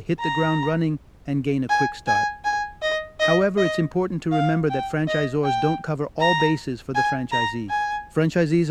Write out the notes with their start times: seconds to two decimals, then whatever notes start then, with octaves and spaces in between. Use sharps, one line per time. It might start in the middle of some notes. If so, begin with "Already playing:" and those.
0.19 A#5
1.70 G#5
2.07 G#5
2.45 G#5
2.82 D#5
3.20 D#5
3.58 D#5
4.32 F5
4.70 G5
5.08 D#5
5.44 G5
6.19 A#5
6.95 G#5
7.32 A#5
7.70 G#5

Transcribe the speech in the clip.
hit the ground running and gain a quick start. However, it's important to remember that franchisors don't cover all bases for the franchisee. Franchisees